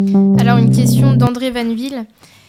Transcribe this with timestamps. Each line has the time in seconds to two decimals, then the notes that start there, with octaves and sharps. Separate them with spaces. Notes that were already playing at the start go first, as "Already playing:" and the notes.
Already playing: G3
0.14 G3
0.35 C3
0.56 C3
0.77 A#3
0.98 C3